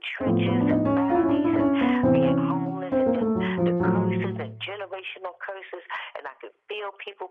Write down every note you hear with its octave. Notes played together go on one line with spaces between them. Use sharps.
C4
A2 F3 B3
B3
D4
D#4
C#4
F4
E4
C#4
D4
E4
D4
C#4
B3
C3 E3 C4
C#4
C4
A#3
A3
F#3
F3
A2 F3 F#3